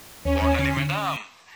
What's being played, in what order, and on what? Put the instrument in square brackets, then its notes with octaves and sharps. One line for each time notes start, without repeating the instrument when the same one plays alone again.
[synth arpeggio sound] D#2 [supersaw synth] C#4
[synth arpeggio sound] D#2
D3
D3